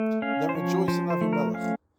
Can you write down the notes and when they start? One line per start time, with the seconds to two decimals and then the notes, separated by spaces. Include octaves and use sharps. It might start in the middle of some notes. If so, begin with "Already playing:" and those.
Already playing: A3
0.22 C#4 F5
0.49 C5
0.55 F3 C#5
0.88 F3 C5
1.10 C5
1.21 A3
1.33 A#4
1.54 C#4 F5